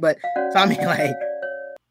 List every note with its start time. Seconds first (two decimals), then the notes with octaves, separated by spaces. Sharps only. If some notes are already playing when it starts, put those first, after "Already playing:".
0.24 F5
0.36 C#4 F#4 C#5 D5 F#5
0.57 F5 G#5
0.78 D5 F#5
1.00 C#5 F5
1.21 D5
1.42 C#5